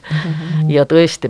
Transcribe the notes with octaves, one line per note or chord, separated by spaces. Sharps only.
D#3
D#3
D#3